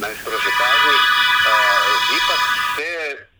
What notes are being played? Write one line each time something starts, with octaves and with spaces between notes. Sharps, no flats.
B5 D6 D#6 F#6 G#6 A6